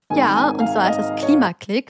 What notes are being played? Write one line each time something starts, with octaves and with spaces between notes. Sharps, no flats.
G#1 G#2 D#3 G#5
G#5
F5
F5
D#5
C#5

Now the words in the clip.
Ja, und zwar ist das Klimaklick.